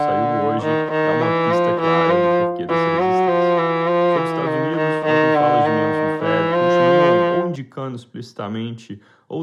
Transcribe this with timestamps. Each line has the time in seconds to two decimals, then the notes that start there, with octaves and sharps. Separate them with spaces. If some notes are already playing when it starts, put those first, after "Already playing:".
Already playing: D3
0.63 D#3
0.92 D#3
1.22 E3
1.51 F3
1.81 E3
2.10 F3
2.70 E3
2.99 F#3
3.28 F3
3.58 E3
3.87 F3
4.17 E3
4.47 D#3
4.77 D#3
5.06 D#3
5.35 D3
5.65 D#3
6.24 E3
6.53 F3